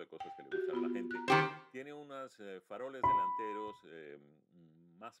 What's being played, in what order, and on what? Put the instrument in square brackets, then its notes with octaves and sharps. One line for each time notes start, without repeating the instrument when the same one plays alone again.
[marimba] G5
F#4 G4
B3 F4 B5
A#5 F#6
[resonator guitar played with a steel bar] D#3 G4 C5
[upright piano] B5